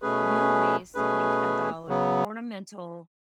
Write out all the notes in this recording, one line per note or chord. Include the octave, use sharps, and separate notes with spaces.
B2 A3 C#4 G#4 B4
B2 A3 C#4 G#4 B4
C#3 F#3 B3